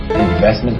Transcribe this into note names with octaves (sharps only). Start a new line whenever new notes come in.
E4 F4 A4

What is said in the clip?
investment